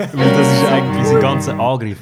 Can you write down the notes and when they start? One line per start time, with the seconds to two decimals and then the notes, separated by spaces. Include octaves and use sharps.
0.16 G3 A#3 C#4 F#4 A#4
0.84 G2 D#3 G3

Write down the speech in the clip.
weil das ist eigentlich sein ganzer Angriff.